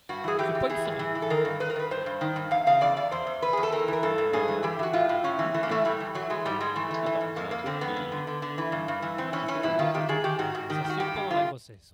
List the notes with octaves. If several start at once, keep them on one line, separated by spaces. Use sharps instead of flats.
G2 F#4
E3 G#4
E3 G4
E3
E3 G#4
G2
E3
E3
A4
D#3 A#4
G2
D#3 B4
A#4
D#3 B4
G2 C5
G2
D#3
G2
E2 F5
C#3 F5
E2 D5
E2 D5
E2 C5
E2
E2 B4
E2 G#4
A4
E3 A#4
E3 A#4
G2 A4
G2
G2 G#4
E3
E3 G4
E3 F#4
A2 F4
A2
A2 C#4
E3
E3 A3
A#3
A2 A3
A2 G3
E3
E3 F#3
E3 G#3
G#2 G3
G#2 G#3
E3 A3
E3
E3
G#2
F2 A#3
F2 A#3
D3 C4
F2 B3
F2
D3
D3
D3
E3
G2
G2
E3
E3 C4
E3 C#4
E3 C#4
G2 E4
D#3 F4
D#3 G4
D#3 G#4
D#3 G4
G#2 F#4
G#2
D#3 G4
D#3 F#4
G2 G4
G2
D3 F4